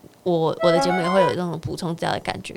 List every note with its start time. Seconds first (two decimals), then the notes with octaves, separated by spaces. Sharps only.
0.60 E5
0.76 C#4
0.89 F#5
1.04 C6
1.18 B4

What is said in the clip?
我我的节目也会有这种补充资料的感觉。